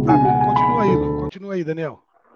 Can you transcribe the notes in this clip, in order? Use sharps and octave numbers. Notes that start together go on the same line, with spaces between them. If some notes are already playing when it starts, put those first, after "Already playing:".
Already playing: C#2 B2
G#5
F#5
G#5
B5
D2 D3 A4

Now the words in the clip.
Ah, continua aí, continua aí, Daniel.